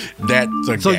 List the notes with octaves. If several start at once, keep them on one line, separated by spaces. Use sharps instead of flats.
A3 D6
D4 D6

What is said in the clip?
That's a So gap.